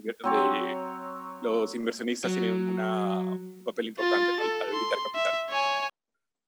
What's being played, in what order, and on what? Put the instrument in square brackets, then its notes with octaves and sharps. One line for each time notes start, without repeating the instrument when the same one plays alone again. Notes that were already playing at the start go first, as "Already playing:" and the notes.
[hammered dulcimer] F#3 C4 C#5
[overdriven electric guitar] F#3
[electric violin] F4 A6
A4
C6
E5
C#5 G#5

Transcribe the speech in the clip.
donde los inversionistas tienen una, un papel importante al, al brindar capital.